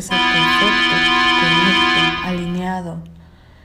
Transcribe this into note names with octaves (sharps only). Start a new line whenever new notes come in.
B3 E4 F4 C6